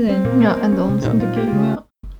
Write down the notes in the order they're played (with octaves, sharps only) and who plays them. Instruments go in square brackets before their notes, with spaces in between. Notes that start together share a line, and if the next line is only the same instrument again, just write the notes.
[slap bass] G#3 [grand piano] C4
[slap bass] A#2 [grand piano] A#3
[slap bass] A#3 [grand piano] C4
[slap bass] A#3
C#4
C3
[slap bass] A#2 [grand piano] D#4
[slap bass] A#2 [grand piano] F4
[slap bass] A#3 [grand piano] G4
[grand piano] F4
[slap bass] C#3 [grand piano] C#4